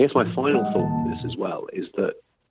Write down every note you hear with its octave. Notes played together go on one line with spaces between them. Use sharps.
A2 F3
G3 G#3 D#4 D#5 F#5
C#2 A2 D#3 A#3 A5
F2
B2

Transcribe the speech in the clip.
I guess my final thought on this as well is that